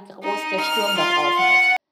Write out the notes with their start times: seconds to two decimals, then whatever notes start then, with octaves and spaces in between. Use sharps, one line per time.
0.22 D#4
0.59 F6
0.97 F4
1.36 F#5